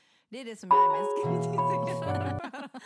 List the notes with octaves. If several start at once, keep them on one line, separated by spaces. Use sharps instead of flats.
F#4 G#4 C#5 B5
G#5 A#5
B2 E3 A#3
C#5 B5
G2 D5 F#5